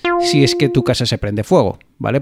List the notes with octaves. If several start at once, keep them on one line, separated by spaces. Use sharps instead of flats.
F4